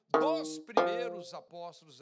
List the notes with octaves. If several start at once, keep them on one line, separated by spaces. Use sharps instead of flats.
D#3
F3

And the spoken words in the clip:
dos primeiros apóstolos